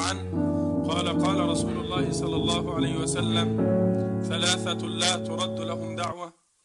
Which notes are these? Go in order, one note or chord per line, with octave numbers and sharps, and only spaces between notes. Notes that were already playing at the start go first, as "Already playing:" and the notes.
Already playing: F#2
E3 B3 D4
F#2
E3 B3 D4
D2
C#3 E3
D2
C#3 E3
A2
F#3 C#4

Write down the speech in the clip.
عنه قال قال رسول الله صلى الله عليه وسلم ثلاثة لا ترد لهم دعوة